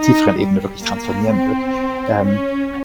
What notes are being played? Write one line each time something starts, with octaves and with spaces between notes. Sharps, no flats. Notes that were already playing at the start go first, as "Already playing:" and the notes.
Already playing: D#4
G3
A#3
C4
C#4